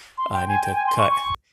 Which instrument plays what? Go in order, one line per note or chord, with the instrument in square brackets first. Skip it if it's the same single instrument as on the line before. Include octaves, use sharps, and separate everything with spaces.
[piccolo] C6
G5
G#5
G5
G#5
C6
C#6
C#6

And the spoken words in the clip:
Uh, I need to cut